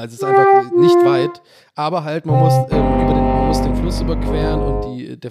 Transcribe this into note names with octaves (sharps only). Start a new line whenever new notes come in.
G4
F4
C3 C4
G1 C3 E3 G#3 B3
G#2